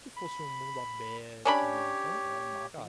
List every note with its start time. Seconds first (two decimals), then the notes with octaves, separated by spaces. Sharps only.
0.17 B5
1.45 C#4 D4 G4 C#5 B5